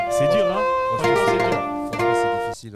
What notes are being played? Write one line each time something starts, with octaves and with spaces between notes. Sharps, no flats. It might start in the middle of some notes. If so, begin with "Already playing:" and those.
Already playing: F4
D5
C5
F4 A#4
G4
F4
F4
D4
D4
F4 A#4